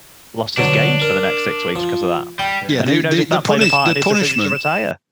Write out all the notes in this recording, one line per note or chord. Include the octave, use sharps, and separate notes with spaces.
B2 D3 F#3 D4
A#4
F3
G3 G5
E7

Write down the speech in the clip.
lost his games for the next six weeks because of that. Yeah, the, the, the, punish, the punishment retire.